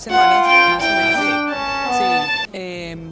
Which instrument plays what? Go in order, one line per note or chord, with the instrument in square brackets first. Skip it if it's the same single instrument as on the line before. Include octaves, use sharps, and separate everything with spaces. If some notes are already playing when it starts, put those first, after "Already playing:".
[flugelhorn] F4 [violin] F#5
[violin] G5
[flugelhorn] E4 [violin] G5
[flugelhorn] D4
[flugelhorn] C#4 [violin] A5
[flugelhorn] B3